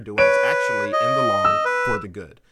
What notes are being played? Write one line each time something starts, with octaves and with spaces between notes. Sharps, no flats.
B4 C#5 D7
D#5
E6
B4